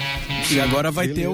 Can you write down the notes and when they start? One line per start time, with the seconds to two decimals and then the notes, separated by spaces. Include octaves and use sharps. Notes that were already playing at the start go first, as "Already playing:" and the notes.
0.01 C#3
0.30 C#3
0.44 D#3
0.60 C#3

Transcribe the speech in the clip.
E agora vai Beleza.